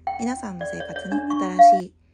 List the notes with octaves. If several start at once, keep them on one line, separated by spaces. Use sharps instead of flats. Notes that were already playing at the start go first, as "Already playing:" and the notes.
G5
D5
C#5
C#5
D4
C#6
F5